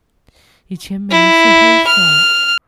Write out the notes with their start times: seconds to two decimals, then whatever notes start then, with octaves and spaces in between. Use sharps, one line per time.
1.11 E4
1.87 F6